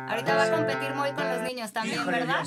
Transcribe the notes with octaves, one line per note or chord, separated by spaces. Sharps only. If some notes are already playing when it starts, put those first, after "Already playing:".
Already playing: C3
F3 A3
C3
F3 A3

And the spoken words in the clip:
Ahorita va a competir muy con los niños también, Híjole, ¿verdad?